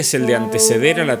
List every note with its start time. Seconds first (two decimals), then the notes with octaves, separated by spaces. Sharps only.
0.20 A3
0.81 A#3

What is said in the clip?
es el de anteceder a la